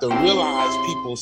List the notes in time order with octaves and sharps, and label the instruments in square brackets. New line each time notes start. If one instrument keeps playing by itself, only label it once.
[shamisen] A#3 G5 [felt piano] C4 D#4 [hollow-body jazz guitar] C#4 E4 G4 [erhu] C6
[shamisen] F4 G#4 E5